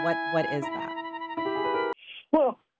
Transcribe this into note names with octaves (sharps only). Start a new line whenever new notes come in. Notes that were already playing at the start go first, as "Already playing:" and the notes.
Already playing: E4 G#5
E4 A#5
B5
A#5
B5
A#5
B5
A#5
B5
A#5
E4 B5
G4
G#4
B4
A#4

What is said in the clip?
What what is that? Well,